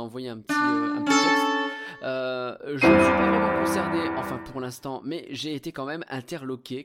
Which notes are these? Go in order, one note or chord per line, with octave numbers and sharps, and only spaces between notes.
D4
C#4 A4
E2 G2 E3 C4 C7 D#7